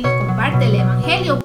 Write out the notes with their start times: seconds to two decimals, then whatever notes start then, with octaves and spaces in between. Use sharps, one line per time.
0.04 B2 C#5
0.28 F#3
0.53 B2
0.78 F#3
1.03 B2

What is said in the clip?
les comparte el Evangelio,